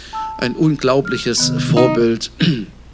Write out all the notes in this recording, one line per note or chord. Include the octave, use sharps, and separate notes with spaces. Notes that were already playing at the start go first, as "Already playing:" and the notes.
A5 E6
F6
C3 D#3 B3
D#4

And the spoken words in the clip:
Ein unglaubliches Vorbild